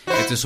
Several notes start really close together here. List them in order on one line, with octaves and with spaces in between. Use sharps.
F#4 C5 E4